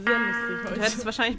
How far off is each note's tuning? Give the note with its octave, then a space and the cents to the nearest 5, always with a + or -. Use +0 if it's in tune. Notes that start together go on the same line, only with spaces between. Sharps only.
A#3 +15